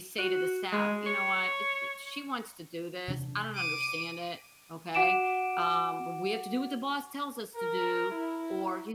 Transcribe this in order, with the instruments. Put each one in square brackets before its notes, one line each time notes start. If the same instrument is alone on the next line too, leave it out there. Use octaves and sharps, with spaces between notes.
[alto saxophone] F#4
G#3
C#5
[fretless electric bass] C3 E3 D4
[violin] D6 D#7
[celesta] F#4 F#5 D6 D7 E7
[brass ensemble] A#4
E4